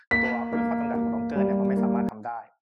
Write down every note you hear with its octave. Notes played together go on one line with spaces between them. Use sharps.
A#3 B6
A#3
A#3
G3
A#3